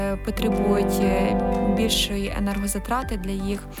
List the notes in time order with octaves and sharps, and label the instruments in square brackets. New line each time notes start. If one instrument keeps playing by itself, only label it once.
[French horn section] F3 G3 B3